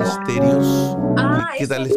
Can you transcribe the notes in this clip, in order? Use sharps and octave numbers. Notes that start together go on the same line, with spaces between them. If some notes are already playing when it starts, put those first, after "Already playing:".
Already playing: G3
C#2 C#3 F#3 C#4
B1 B2 F#3 A3 D4